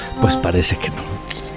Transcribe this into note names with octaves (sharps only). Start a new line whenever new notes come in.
C4